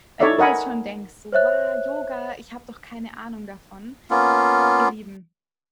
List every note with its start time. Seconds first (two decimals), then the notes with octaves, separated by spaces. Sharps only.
0.20 D#4 A4 C#5 D5 E5
0.38 A#4 D#5 F#5 G#5 B5
1.33 C5 C#5 E5 F#6
4.11 A#3 B3 C#4 F4